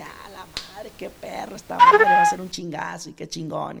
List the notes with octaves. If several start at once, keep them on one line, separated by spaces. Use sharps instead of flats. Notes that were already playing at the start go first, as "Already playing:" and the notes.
B5
C6
G#4
A4
G#5